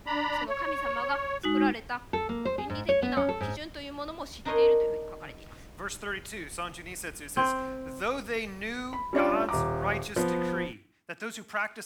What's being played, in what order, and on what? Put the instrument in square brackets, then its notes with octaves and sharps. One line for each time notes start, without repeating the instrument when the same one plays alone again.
[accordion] D4 A#5 B5
C#5
[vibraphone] G#3 D#4 F#4
[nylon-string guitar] A4
A#3
C5
G#4
G#2
C#5
B3
C#4
A4
G#2
[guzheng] D4 D#4 A#4 C5 C#5 D#5
[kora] C4
[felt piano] B5
G3 C#4 D4 F4
D#1 A#5 D6
F3 B3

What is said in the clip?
その神様が作られた倫理的な基準というものも知っているというふうに書かれています。Verse 32, Sanju Nisetsu, it says, Though they knew God's righteous decree that those who practice